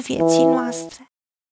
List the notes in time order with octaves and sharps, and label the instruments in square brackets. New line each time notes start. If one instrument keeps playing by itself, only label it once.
[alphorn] E3